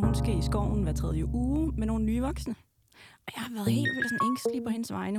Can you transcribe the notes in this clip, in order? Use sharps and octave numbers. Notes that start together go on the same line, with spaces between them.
C2 A#2 C#3
A#2
A#6
G#6
C#6
A#3